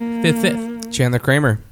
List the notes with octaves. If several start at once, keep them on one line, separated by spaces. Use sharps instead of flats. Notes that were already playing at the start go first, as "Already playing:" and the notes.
Already playing: A#3